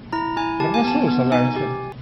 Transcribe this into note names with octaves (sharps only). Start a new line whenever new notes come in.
E4 A#5
E4 G#5
G4 A5
G#5
B3 A5
B3
D#4 G#5
G4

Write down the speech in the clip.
للرسول صلى الله عليه وسلم.